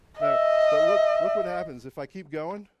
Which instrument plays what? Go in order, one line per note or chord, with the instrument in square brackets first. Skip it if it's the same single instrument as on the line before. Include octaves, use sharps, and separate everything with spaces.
[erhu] D#5 [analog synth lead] E5